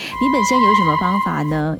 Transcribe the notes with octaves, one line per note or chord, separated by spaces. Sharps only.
B5 C6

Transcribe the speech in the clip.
你本身有什么方法呢？